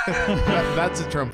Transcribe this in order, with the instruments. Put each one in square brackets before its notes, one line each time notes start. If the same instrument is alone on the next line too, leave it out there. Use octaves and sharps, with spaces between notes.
[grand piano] D#2 [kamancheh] B4
[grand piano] D3 G3 B3 D4
D#2